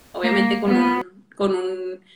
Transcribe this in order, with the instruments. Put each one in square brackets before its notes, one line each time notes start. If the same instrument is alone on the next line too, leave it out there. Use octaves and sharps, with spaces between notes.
[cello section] A#3
B3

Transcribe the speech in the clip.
obviamente con un, con un